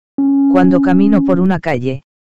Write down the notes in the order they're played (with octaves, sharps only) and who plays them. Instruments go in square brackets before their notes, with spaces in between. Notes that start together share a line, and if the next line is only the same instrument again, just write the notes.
[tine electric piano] C#4